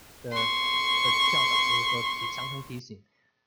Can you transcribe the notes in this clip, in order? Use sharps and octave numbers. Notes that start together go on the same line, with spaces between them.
C6 C#6